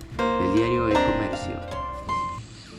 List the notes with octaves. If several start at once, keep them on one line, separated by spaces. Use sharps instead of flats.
A#3 C5
C5
C4
D4 A#5
F5
C6
C6